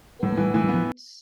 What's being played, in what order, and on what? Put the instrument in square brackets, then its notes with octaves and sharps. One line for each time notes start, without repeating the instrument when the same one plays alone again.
[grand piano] A2 [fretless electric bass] G3
[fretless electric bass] A3
[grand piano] E3 [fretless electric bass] G3
[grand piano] E3 [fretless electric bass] A3
[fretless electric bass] G3
[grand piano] B3
[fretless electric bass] F3